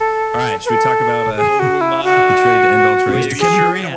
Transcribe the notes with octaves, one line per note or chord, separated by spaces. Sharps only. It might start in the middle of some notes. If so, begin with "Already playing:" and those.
Already playing: A4
B4
A4
G#4
F#4
E4
F#4
G#4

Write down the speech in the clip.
All right. Should we talk about uh, Oh my. the trade to end all trades? are Kevin sure we Durant.